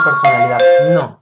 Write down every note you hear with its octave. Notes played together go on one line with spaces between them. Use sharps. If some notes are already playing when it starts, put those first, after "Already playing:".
Already playing: C#6 F6
F5
C5